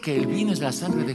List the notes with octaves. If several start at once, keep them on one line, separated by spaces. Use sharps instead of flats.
B2 G#3 C#4 E4
B2 A#3 E4